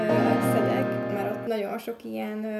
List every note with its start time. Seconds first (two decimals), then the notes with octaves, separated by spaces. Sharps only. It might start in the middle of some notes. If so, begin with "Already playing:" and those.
Already playing: F3
0.09 A#2 A#3 D#4
0.18 C4 F4
0.25 G3 D#4 G4
0.42 A#2 C4
0.58 G3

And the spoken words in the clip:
szedek, mert ott nagyon sok ilyen